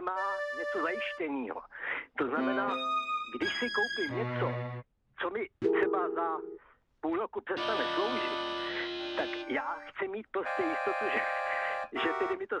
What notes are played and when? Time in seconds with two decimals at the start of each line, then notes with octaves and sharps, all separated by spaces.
0.16 D5
2.35 C3
2.70 D#6
3.45 G#6
4.12 B2
5.62 E4 F4 G4 G#4 A#4
7.57 F4 B4 D5 D#5 F#5
8.99 D4 G5
10.45 C5 D5 D#5 F5 G5 G#5
11.96 F#4 G4 A#4 E5 F#5